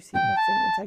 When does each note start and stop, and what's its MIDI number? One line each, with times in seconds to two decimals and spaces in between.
0.15 0.35 79
0.37 0.76 81